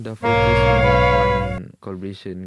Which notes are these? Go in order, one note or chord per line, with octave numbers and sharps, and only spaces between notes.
B1 G#2 A#3 C#5 F5
B4